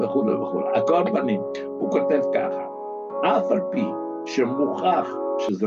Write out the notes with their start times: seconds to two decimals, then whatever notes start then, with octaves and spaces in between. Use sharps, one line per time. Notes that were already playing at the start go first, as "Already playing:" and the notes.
Already playing: B2 A3 C#4
0.49 C#3 F#3 C#4 F#4
1.15 F#2 C#3 G#3 C#4
1.79 C#3 F#3 C#4 G#4
2.45 G#3 B3 D#4 G#4
3.10 F#3 A3 C#4
3.74 E3 B3 D#4 G#4
4.39 B2 F#3 C#4
5.04 F#3 B3 E4 G#4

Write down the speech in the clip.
וכולי וכולי. על כל פנים, הוא כותב ככה, אף על פי שמוכח שזה